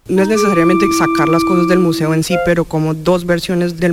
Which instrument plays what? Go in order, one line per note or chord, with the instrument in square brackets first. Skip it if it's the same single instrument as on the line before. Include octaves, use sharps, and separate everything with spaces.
[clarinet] D#4
[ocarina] G#4 [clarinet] D6
[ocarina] E4
[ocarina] C5 [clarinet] F5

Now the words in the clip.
No es necesariamente sacar las cosas del museo en sí, pero como dos versiones del